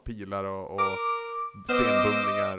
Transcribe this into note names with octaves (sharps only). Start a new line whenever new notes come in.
A#4 D6
B3 C5 D#5 D6 E6 F6